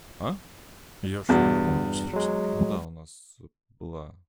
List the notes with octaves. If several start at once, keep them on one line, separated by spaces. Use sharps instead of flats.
E2 G2 B2
F#3 G#3